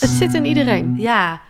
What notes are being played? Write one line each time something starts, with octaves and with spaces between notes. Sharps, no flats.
B2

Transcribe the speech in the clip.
Het zit in iedereen. Ja.